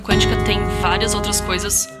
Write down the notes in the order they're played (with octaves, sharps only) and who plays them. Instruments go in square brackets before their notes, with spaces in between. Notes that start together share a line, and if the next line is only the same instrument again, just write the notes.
[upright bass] G#1 C#4 [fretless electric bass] E2 D3 A3 [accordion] G#3 G#4 [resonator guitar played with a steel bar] F#4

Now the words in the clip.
quântica tem várias outras coisas